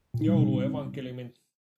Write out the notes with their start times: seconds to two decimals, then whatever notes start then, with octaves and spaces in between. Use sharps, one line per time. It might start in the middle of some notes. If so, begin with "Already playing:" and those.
0.14 A#2
0.21 D#4
0.28 G3
0.35 C3
0.41 C4